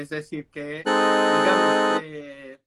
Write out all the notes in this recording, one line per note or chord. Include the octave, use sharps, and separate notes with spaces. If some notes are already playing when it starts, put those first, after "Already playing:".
G#3 C4 D#4 A4 F#6